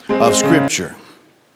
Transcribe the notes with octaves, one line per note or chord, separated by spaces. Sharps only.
G#3 C4
G#3 C4
C#3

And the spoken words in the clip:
of Scripture.